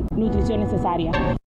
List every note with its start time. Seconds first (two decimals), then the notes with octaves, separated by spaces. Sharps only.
0.20 E3 B3
1.13 D#4 F#4 G4 C5 C#5 A5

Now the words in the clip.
nutrición necesaria.